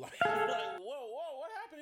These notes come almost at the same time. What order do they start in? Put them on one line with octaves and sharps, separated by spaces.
F5 G#4 A4